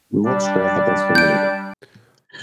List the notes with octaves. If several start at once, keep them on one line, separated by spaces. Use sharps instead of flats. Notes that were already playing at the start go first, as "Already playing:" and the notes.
G3 D4 D5
G6 D7